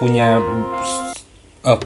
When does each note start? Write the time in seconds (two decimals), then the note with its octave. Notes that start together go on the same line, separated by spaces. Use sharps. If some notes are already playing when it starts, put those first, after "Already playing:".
Already playing: A#4
0.19 F4
0.46 C4
0.72 F5